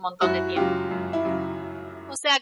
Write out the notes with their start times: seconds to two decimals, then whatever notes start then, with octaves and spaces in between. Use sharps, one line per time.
0.21 F#2 E4 F#4
0.55 C#3 F#3 F4 G4
0.91 F#2
1.13 E4
1.25 C#3 F#3